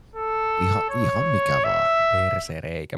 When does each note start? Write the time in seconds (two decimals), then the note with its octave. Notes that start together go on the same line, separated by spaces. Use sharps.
0.16 A4
0.90 C#5
1.64 E5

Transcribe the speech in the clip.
ihan, ihan mikä vaan. Persereikä.